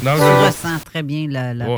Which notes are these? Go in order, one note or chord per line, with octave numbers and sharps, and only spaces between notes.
D4 G4 B4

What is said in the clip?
Non, je tu vois. ressens très bien la, la Ouais.